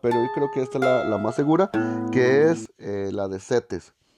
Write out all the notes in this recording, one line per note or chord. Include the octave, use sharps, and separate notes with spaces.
G#4 A5
E5 F5
A2 B3